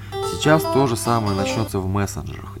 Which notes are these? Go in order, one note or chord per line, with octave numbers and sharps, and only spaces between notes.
G4
A4
G4
E4
D4
D4
C4
D4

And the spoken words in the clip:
Сейчас то же самое начнется в мессенджерах.